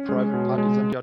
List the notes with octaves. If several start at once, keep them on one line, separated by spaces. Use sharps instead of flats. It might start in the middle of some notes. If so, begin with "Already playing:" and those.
Already playing: C#4
G#3 G#4
B2
G#3